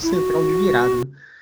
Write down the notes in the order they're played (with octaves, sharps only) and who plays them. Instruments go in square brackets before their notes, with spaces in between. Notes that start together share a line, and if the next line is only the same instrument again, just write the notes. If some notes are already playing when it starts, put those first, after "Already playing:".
[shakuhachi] E4
F#4